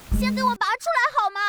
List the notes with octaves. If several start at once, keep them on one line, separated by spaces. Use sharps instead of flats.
G#3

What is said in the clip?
先给我拔出来好吗？